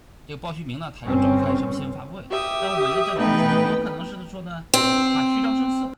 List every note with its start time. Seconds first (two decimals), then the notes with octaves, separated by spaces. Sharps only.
1.03 G1 C4 C#4
2.30 G4 E5 D#6
3.18 E3 A3 B3 D#4 B4 G5
4.74 C4